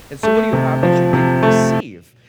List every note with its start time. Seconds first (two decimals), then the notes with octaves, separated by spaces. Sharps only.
0.23 A3
0.53 C3
0.83 F3
1.13 C3
1.43 A3